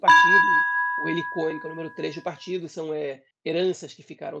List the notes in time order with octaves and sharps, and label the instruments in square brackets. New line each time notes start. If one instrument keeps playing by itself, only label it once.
[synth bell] B5 G#6